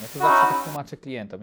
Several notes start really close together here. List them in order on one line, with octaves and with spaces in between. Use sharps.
F#4 E4 D#4 C#4